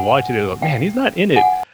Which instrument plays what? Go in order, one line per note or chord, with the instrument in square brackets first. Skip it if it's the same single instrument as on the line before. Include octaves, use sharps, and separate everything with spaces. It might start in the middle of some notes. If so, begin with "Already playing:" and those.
Already playing: [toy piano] F#5 G#5
F5 G5
F#5 G#5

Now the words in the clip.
watching it. Like, man, he's not in it